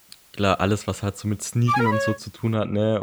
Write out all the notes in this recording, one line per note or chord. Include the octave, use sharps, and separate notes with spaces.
D6
G#5
A#4
B5
C#5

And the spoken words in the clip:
Klar, alles, was halt so mit Sneaken und so zu tun hat, ne?